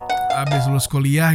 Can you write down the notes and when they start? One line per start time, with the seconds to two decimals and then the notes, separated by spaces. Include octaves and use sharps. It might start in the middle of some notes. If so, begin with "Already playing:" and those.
Already playing: B2 F#3 B3
0.09 F#5
0.30 F5
0.46 D#5
0.51 B2 A#3 F5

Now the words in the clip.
abis lulus kuliah